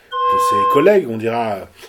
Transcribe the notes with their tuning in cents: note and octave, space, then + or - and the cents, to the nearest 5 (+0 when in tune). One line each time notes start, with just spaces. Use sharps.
B4 -5 C6 +15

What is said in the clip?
de ses collègues, on dira,